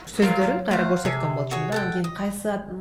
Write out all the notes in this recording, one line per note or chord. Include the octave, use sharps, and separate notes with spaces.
F#3 F4 A#4 F5
A3 C5 F5 F#5
C3 G#4 A4
F#4 G#4 C#5
A4 F#5 G5
D#5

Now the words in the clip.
сөздөрүн кайра көрсөткөн болчумун да. Анан кийин кайсы